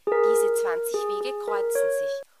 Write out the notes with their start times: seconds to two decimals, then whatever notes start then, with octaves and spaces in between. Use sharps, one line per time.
0.07 G#4
0.12 A#4
0.94 G#4
1.21 G#4
1.48 A#4
1.75 C#5